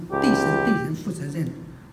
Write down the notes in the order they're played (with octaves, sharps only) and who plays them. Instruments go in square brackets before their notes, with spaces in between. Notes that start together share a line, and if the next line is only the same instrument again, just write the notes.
[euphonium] C#2 [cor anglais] G4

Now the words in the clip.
对神对人负责任，